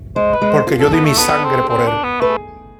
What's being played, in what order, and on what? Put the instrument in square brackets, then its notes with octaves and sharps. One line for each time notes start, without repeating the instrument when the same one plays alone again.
[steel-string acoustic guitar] G#3 [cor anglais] C5
[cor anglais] B4
[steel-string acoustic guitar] G#3
[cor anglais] C5
[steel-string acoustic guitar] F4
[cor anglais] A4
[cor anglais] B3 [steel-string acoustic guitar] A4
[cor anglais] A3
[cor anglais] B3 [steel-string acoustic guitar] A4
[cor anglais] C4
C4
D4
B3
[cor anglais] A3 [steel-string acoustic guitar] B4